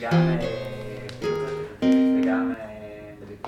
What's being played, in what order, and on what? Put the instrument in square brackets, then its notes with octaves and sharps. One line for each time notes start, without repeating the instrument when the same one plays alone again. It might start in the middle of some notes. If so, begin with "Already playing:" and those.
[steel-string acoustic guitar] E3 F4 G4 C5
B2 C5 C#5
D#2 G#4 A#4
C4 A#4 D#5